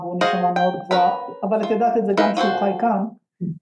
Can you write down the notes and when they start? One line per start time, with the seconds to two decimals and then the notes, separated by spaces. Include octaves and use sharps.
0.21 F#4 G#4 C5 D#5 F5
0.56 G5
0.91 C#4 A#4 B4 B5
1.63 F4
2.17 D#4 E4 B4 F5
2.37 F4 F#4 A4 C5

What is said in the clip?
והוא נשמה מאוד גבוהה, אבל את יודעת את זה גם כשהוא חי כאן,